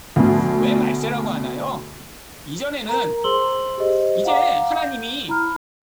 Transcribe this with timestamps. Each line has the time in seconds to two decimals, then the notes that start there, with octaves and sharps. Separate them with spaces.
0.16 D2 B2
2.89 A#4 A#5
3.24 G#4 C5 C6 E6 F#7 G7
3.78 G4 G#4 C5 D#5
4.25 F5 F#5 A#5 D6
4.80 G6
5.28 E4 A#5 B5 F6